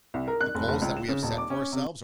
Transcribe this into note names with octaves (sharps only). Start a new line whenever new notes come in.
C2
A#4
F#6
F1
F1
C#2
E7
C#3
D#1
D6
C#4
C3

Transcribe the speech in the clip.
the goals that we have set for ourselves?